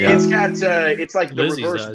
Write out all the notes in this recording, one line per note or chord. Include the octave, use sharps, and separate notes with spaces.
E3 G#3 E4 F#4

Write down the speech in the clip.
Yeah. has got. Uh, it's like the Lizzie's reverse does, too.